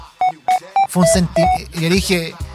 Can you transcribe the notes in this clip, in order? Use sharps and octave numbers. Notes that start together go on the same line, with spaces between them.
F#5
F#5
G5
E5
E5
F#5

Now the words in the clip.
Fue un sentimiento... Yo dije,